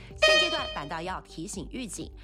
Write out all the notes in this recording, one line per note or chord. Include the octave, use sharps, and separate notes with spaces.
D#5